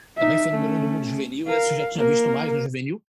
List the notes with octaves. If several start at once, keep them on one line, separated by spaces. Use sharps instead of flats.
D#4 E5
A3 C#4
A#4 F5
A#3 A#4